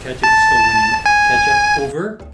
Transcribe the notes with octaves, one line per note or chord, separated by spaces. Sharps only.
A5
G#5